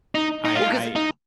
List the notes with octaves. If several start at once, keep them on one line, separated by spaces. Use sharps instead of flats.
D#4
D#4
F4
D#4